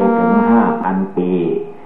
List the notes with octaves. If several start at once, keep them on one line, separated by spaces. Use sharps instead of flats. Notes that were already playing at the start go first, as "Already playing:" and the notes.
Already playing: A#3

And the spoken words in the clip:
ถึงห้าพันปี